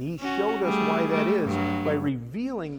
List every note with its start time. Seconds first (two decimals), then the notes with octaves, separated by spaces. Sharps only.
0.20 C#4 F#4
0.62 G3 A3 G#4
1.11 G3 A3
1.44 G2 F#3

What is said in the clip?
he showed us why that is by revealing